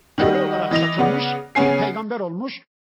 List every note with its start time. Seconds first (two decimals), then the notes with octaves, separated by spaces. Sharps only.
0.18 D#3 G3 F#4 D#5
0.71 E3 D#5 A#6 F7
0.98 C#3 B3 D5 F#5
1.55 C#3 B3 C#4 G#5 C7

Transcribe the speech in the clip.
köle olarak satılmış bir peygamber olmuş.